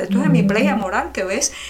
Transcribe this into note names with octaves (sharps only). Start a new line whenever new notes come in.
G3
E3
G3
G3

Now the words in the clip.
Esto es hemiplegia moral que ves